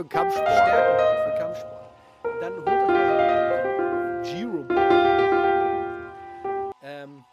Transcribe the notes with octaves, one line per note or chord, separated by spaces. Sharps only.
G4
D#5
F5
F5
D#5
A#4
C5
C5
D#5
D#5
D#5
A#4
G4
F4
G4
D#5
F5
D#5
C5
G4
F4
F4
F4
G4
F4
G4
G4
F4
G4
G4
G4